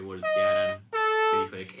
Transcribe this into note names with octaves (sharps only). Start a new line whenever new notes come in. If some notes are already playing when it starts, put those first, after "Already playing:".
D#5
A4